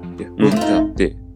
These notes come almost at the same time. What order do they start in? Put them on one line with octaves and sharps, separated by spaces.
A3 F4 D#4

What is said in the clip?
で、うってなって、